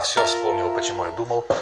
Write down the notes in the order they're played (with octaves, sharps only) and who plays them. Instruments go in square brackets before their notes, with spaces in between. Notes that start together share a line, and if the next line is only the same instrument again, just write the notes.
[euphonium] F4 [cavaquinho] A#4 [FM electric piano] E5 A5 A#5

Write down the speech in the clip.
все, вспомнил, почему я думал